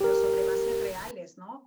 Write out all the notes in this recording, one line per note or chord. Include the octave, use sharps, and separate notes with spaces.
G4 A#4